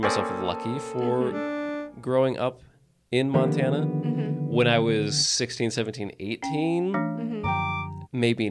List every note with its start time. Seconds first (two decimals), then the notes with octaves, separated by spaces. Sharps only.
0.03 A#3 C4 C#4 A4 D5 G#5 D#6
1.30 D4
3.34 D3 D#3 F3 A#3 B3 G4
6.42 C#4 G5
6.94 E3 A3 D4
7.44 F#2 D3 F3 G4 G5 A#5 D6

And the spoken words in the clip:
myself lucky for Mm-hmm. growing up in montana when i was 16 17 18 maybe